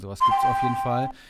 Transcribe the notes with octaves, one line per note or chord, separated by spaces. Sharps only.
C6
G5
G5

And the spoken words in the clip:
Sowas gibt es auf jeden Fall.